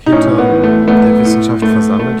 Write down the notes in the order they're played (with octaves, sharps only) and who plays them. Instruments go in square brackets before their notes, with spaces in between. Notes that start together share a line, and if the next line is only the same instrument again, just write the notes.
[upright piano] D#4
A2 C#4
B3
E3
A3
A3 B3
A2
A3
A3